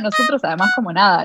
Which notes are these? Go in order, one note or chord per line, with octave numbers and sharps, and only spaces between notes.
D#5
F#5